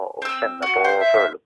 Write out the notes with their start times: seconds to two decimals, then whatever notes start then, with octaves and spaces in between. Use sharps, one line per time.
0.22 C4 E6
0.62 F#4
0.84 C5
1.00 E5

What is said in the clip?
å kjenne på og føle